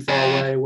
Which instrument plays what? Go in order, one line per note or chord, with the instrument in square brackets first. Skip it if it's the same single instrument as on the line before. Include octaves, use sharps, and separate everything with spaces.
[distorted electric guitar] F2